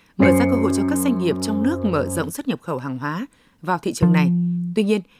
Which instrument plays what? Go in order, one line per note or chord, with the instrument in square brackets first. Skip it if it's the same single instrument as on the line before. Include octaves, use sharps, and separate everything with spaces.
[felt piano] F#2 C#4 C5 C7 C#7
[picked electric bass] F3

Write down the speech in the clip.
mở ra cơ hội cho các doanh nghiệp trong nước mở rộng xuất nhập khẩu hàng hóa vào thị trường này. Tuy nhiên,